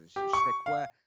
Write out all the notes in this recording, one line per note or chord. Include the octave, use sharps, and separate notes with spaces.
G4
C#6
F5